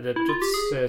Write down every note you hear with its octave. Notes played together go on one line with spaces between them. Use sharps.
E4
F4
G4
G#4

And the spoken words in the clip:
de tout ce,